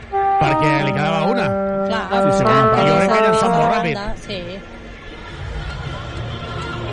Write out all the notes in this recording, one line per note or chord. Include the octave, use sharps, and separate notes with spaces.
G4
D#4
G3
G3
A3
G3
A3
A#3